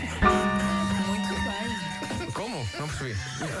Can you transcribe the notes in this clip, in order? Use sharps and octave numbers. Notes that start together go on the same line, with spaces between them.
G3 G#3 F#4 A#5 D6 A6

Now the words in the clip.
Muito bem. Como? Não percebi.